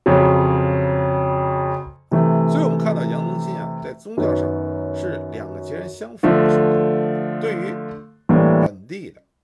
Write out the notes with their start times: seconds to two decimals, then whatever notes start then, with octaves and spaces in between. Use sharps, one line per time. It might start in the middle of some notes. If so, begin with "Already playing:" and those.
0.06 F2 C#3 F#3
2.11 C3 E3 A3
4.17 F#2 D#3 F#3 B3
6.23 D3 F3 A3
8.29 A2 E3 G3 A#3 D4